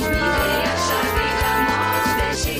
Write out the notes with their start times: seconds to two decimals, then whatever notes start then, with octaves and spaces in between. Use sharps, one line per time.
0.01 D#4
0.20 D4
0.33 C#4
0.39 D4
0.49 D#4
0.57 E4
0.76 F4
0.87 A4
0.95 G#4 A#4
1.14 A4 B4